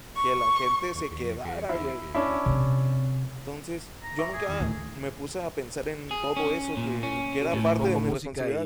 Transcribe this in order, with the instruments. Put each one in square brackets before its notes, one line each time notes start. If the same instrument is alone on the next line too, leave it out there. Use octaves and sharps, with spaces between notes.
[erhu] C#6
[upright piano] E4
C#4 D4 E4
[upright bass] C3 C4
[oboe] A#5
[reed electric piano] E5 C#6 D6
[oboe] G#4
[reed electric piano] E2 D#3 E3
[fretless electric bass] D2 A2
[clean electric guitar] G#4
C#4
A#2
C#4
A2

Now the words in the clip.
Que la gente se quedara, güey. ok, ok. Entonces, yo nunca me puse a pensar en todo eso que, que era parte de mi responsabilidad.